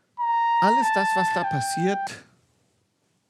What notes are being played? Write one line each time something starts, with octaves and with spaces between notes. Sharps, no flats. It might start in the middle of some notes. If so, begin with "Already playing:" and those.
A#5
A5
G5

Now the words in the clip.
alles das, was da passiert,